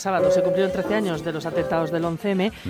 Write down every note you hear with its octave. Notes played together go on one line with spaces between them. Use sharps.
F#3 C4 G4
E3 A3 E4 G4
C3 G3 C4 G4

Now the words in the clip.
sábado, se cumplieron 13 años de los atentados del 11M,